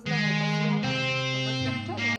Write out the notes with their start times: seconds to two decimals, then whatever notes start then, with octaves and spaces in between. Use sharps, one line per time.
0.06 D#3 G#3
0.83 C3 C4
1.60 G#2
1.98 A#3